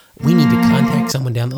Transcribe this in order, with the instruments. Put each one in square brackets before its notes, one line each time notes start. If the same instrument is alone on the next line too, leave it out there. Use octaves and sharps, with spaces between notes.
[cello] F3 A#3